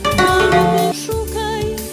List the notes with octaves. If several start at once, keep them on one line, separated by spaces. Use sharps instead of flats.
D5
F#4
A3
F3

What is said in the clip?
Domu poszukaj,